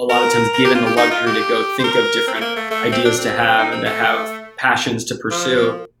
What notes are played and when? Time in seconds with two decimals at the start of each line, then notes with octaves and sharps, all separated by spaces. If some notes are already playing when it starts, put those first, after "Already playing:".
0.10 A#4
0.54 A#4
0.64 G4
0.75 F4
0.86 G4
0.97 D#4
1.11 F4
1.26 G4
1.79 C5
1.84 A#4
2.27 C4
2.34 A3
2.41 A#3
2.56 A3
2.71 A3
2.92 C4
3.05 D4
3.17 C4
3.58 D#4
3.72 C4
3.86 A3
5.31 F3